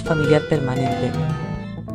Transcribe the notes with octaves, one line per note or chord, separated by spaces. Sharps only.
A#4
B4
B4
F5
B3
D#3
A4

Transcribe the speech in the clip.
familiar permanente.